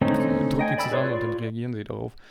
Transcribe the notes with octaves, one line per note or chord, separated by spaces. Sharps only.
D3 A3 C4 C#4 D#4
D#5 G5 G#5
D5 B5 E6
G#4 B4 C#5 D5 C6
F4 D5